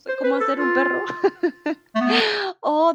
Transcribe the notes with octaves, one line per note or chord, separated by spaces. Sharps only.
C5
B4
A4
F4
A3
B3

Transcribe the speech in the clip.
sé cómo hacer un perro, o